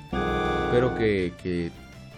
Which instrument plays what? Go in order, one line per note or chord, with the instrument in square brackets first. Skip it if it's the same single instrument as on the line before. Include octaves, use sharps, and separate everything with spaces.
[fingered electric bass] B1 G3 C4 [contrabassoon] F2 [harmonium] D#3 F#5 [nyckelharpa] G#4 D6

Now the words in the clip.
espero que,